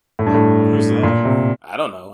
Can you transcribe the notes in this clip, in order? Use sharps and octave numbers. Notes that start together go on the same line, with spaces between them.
A2
G2
A2
A#2
C3